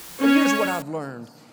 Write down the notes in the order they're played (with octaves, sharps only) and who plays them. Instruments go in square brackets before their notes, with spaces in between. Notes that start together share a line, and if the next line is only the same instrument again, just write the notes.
[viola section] C#4 C#5